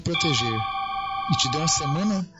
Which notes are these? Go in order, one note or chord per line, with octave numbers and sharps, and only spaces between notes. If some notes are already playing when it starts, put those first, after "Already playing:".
G5 C#6 D6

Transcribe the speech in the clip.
proteger e te dê uma semana